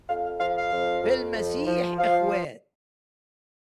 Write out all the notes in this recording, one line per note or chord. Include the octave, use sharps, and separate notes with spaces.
F2 F5
F5
F3 F5
F5
F2
F2
F3
F3
F3 F5